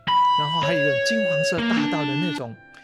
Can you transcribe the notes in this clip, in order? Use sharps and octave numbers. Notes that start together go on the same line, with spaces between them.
B5
C#5
A#3 A#4
D4